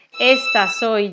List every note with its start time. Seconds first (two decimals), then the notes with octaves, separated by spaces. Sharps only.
0.15 E6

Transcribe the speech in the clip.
Esta soy